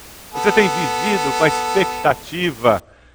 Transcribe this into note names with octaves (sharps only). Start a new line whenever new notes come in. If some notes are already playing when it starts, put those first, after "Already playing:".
B3 A4